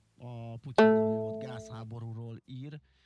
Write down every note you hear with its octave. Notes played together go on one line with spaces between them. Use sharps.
A3